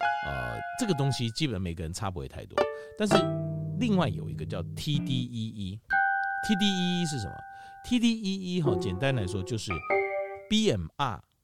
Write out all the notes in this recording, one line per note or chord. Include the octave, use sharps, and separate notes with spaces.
F5 G#5 F#6
A4 D5
G2 D#3 E4 G4 E5
F3 D4
G5 F#6 G6
F3 F#4
D#6 D7
G4 D5 C7 C#7